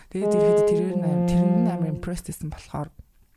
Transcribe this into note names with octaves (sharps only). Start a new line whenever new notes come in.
G#3
F3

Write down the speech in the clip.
Тэгээд ерөөхдөө тэрээр нь тэрэнд нь амар impressed байсан болохоор